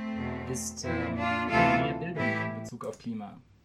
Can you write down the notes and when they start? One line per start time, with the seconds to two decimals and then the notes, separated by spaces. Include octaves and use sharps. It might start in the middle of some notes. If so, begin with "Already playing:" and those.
Already playing: A3 C4
0.17 E2 B2
0.83 F2 E3 C4 E4
1.16 D4 F4
1.50 D2 C3 E3 F4 A4
2.15 A2 E3 E4 G4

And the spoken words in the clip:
ist ähm, mehr Bildung in Bezug auf Klima.